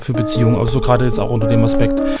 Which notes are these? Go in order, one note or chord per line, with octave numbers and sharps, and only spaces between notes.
D#4 D#5
A3 A4
A4
G#4
G#4
A3 A4
C#4 C#5
C#4 C#5
D#4 D#5